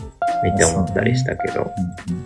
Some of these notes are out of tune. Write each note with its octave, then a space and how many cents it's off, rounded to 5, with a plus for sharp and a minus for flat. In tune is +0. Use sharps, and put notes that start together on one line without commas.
F5 -5
F5 +20